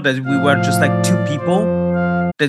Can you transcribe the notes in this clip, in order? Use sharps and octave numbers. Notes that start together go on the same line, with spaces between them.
A2 F3 F5
F5
D5
F2 F3 C5
F5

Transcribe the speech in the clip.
that we were just like two people that